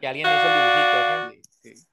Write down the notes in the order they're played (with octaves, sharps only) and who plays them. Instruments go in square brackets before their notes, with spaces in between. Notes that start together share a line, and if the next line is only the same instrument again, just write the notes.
[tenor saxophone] F#4 [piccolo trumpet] D5 [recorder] F5